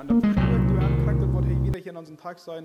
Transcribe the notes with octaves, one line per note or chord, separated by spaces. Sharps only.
A#3
G#3
C2 A#2 F#3
D#3